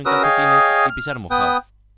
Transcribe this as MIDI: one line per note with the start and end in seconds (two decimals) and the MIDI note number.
0.06 0.23 61
0.06 0.23 66
0.06 0.23 70
0.06 0.23 71
0.06 0.23 87
0.06 0.23 88
0.23 0.86 68
0.23 0.86 73
0.23 0.86 75
0.23 0.86 77
0.23 0.86 79
0.90 1.15 89
1.31 1.57 59
1.31 1.57 71
1.31 1.57 79
1.31 1.57 87